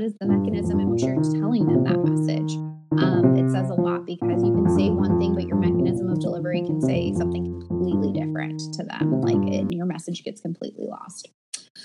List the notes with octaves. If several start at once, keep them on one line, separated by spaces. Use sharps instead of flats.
A#2
G2
F2
F2
G2
A#2
C3
D#3
D#3
A#2
C3
F3
D#3
D#3
C3
A#2
C3
F3
A#2
A#2
A#2
F2
F2
G2
F2
G2
F2
G2
F2
F2
C3
A#2
A#2
D#3
F3
D#3
F3
D#3
C3
F2
G2
F2
F2
G2
D#3
D#3
C3
A#2
G2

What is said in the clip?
is the mechanism in which you're telling them that message. Um, it says a lot because you can say one thing, but your mechanism of delivery can say something completely different to them. Like, and your message gets completely lost.